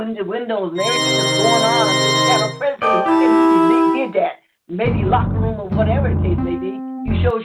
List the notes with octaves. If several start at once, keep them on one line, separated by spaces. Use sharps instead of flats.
C3 D#3 C6 A#6
A3 C5 D5 D#5 G5
E4 G4 A5
G1 F#2 A#2 D#3
A#1 F2 D#3 G#3
C4
F1 F2